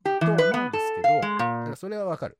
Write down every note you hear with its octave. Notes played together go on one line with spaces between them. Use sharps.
G4
E3
B4
B3
A4
F5
G#3
A#2